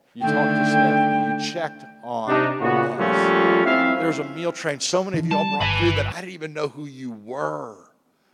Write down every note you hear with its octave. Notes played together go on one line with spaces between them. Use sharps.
D3 D#3 A3 G5
C3 D4 D#4
A#2 C#3 B3 F#4
F3 G3 A3 A#3 C#4 F4
C4 E4 E5 F5
E3 F3
G3 A5
G1 B4 G#5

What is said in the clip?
You talked to Stephanie. You checked on us. There was a meal train. So many of you all brought food that I didn't even know who you were.